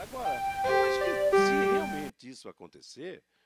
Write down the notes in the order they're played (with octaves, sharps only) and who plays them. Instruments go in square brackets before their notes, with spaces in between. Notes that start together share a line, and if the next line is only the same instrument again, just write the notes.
[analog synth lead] G5
[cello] G4 C5
[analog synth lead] D5
[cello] G3 G5 [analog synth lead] G4